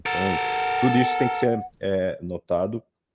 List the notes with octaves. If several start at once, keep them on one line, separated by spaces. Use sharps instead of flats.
A4 A#4 F#5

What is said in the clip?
Então, tudo isso tem que ser é, notado